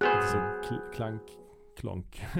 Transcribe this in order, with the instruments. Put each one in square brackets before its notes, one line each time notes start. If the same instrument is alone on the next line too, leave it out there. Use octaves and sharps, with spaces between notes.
[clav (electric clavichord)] F#3 B3 C5 [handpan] G#4 [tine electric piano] F#6 G6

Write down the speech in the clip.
lite så Mm. kl- klank, klonk.